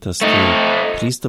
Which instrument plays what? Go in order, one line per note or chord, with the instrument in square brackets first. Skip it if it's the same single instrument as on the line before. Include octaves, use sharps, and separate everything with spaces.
[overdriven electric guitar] A3 D#4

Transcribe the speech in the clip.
dass die Priester